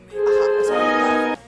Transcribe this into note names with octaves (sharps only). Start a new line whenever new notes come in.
G#4 A4 C5
B3 D#4 A#4 D#5 G#5